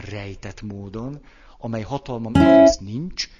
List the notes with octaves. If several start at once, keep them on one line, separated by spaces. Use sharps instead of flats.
C#4 E4 C5